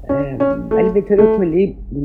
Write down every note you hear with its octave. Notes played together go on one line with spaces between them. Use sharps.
C#4
C#4
A3
A3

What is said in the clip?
ولی به طور کلی